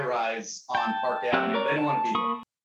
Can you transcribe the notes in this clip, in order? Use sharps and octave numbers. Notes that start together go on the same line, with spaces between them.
G5 A5
F#3 C4 G4 E5 F#6
A#4 C#5 D5 A#5
A5
A#3 B5 C#6 D#6